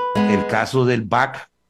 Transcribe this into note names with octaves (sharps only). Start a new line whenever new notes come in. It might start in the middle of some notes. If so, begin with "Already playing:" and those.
Already playing: B4
G#3 B3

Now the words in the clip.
El caso del BAC,